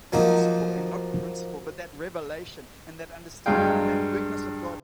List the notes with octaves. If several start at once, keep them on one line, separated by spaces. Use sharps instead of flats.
F3 F#3 A#3 D#4
G2 F#3 G#3 F5 G5